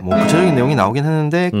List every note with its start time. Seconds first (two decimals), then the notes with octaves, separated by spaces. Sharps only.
0.11 F2 G#3 D#4 E5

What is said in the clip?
뭐 구체적인 내용이 나오긴 했는데 음.